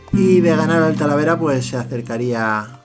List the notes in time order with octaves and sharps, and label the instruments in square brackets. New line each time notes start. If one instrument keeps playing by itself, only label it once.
[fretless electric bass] B2 G3 A#3 B3